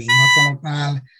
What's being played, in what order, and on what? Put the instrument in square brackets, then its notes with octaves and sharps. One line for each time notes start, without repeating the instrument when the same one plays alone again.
[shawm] B5